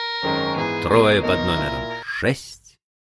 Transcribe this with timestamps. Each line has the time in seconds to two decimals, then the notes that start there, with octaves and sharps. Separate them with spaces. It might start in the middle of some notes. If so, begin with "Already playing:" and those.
Already playing: A#4
0.22 G#1 F#2 D#3 G#3 C#4
0.56 G#2 E3 B3 G#4
0.89 B1 B2 F#3 G#4
1.23 B1 B2 A#3 D#4 A#4
1.57 A#2 A#3 E4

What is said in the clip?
Трое под номером шесть